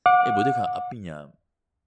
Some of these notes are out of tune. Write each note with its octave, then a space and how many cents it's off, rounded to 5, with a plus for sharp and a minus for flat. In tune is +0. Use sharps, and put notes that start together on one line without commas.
F#5 -40 D6 +0